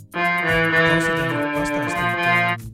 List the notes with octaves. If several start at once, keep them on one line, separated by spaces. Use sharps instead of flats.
F3
E3
E3
E3
D3
F3
F3